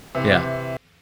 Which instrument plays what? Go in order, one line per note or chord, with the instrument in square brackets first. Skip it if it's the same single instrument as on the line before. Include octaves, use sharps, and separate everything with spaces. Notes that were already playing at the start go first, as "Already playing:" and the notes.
[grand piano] C3 E3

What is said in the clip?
Yeah.